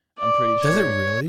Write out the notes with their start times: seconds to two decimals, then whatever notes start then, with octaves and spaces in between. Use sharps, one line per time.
0.18 D5
0.62 C#5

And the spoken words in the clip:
I'm pretty sure. Does it really?